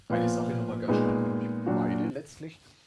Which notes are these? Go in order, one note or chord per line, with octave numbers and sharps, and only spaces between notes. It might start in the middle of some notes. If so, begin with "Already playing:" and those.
A#2 F3 B3 F4
A#2 G#3 B3 D#4
A#2 F#3 D4 F#4